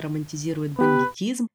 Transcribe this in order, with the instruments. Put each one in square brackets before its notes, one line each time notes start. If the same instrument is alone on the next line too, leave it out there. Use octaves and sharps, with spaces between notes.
[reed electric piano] B3 G4 [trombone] B4